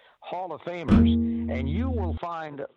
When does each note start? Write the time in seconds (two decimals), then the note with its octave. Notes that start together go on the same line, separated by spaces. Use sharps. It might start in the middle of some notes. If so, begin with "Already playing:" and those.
0.88 E2 A#3